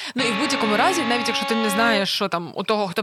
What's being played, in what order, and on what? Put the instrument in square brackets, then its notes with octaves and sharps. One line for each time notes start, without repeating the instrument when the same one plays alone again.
[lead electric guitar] C#4 A4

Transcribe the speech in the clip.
Ну і в будь-якому разі, навіть якщо ти не знаєш, що там у того, хто